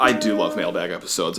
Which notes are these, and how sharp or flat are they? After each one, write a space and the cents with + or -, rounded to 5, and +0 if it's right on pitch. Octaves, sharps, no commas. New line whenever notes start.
D#4 -35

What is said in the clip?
I do love mailbag episodes.